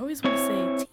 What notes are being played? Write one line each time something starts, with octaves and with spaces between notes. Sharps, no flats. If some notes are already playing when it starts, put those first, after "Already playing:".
C4 E4 C#5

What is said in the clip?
always want to say